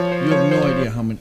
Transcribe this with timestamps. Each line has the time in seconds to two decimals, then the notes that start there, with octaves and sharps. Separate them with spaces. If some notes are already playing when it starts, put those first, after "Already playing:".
Already playing: F3 C#5
0.12 C5
0.31 F3 C#5
0.51 C5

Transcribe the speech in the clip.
You have no idea how many.